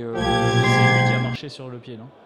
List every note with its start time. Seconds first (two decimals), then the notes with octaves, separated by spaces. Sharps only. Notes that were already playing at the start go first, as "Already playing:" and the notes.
0.14 B1 A#2 F3 G4 G#6
0.64 G#2 C6